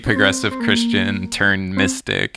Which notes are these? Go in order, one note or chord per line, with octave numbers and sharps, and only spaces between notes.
C#4
C4
C4
A#3
C4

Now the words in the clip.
progressive Christian turned mystic,